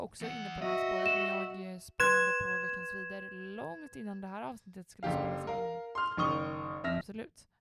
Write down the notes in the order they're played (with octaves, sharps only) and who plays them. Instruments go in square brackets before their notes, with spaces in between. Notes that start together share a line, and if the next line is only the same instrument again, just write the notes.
[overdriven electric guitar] E2 F#5
[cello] F#4 [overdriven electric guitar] D#5 [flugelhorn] E5
[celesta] E7
[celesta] B4 C6 F#6 [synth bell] G#6 E7
[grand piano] F#1 D3 G4 F5
A#4 F5
C6 F6
F#1 D#3 C#6 D#6 G7
F2 E5 F6 A#6